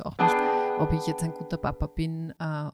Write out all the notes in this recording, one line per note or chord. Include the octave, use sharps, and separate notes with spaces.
B3 D4 G#4 G5 A5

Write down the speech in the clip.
auch nicht, ob ich jetzt ein guter Papa bin äh,